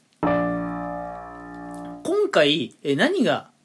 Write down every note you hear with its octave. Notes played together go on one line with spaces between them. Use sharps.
A#1 D5